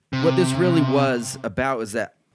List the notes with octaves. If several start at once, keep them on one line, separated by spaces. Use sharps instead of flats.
C3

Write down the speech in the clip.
what this really was about is that